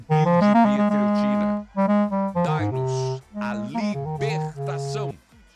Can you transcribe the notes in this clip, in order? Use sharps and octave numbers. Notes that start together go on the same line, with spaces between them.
D#3
F3
G#3
A#3
G#3
G#3
G#3
G3
G#3
G3
F3
D#3
G#2
C3
G#3
A#3
G#3
C#3
D#3
C#3
D#3
C#3